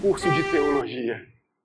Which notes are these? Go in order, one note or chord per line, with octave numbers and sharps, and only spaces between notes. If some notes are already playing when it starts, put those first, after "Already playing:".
G4